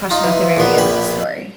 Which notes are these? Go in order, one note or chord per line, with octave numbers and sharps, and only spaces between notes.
D#4 F4
E3
A#1 A#2 B3
A#1 G5 B5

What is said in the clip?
question at the very end of the story.